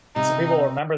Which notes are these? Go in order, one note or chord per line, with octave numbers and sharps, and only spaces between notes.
C3 D#4